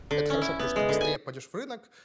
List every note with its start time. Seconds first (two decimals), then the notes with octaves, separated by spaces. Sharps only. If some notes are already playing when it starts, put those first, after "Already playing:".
0.11 D3
0.30 C#4
0.42 E4
0.59 B3
0.76 G#3
0.89 D3
1.01 G#5